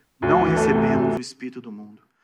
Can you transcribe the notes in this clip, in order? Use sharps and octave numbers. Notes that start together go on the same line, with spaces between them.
D2
E3
A3
C3
D2